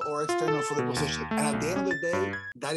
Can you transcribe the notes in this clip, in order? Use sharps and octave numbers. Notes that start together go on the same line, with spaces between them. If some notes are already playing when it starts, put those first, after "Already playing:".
E6
F4
A4
B2
D#2
A3
B1
C#4
A6
G2
G#6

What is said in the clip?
or external, for the position. And at the end of the day, that